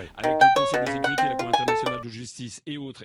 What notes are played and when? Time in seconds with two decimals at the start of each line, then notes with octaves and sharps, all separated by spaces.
0.24 D#3
0.41 G5
0.56 C#5
0.74 B2
0.86 C#3
1.04 F#5
1.18 C4
1.39 F4
1.53 G#5
1.68 A4
1.86 D5